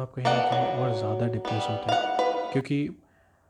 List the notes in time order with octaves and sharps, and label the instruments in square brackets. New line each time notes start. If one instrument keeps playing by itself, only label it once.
[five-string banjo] A#3 B3 A4 D5 F#5
F#3
G3 B3
F5 F#5
B4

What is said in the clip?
आप कहीं ना कहीं और ज़्यादा डिप्रेस होते हैं। क्योंकि